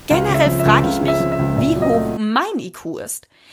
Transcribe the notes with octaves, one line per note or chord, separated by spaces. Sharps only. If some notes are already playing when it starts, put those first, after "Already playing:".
C#2 F5
C#3
E5
F3
E5
C#2
C#2 F5
C#3
E5
F3
E5
C#2
A#2 E5
F#3
D#5
A3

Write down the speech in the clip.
Generell frage ich mich, wie hoch mein IQ ist.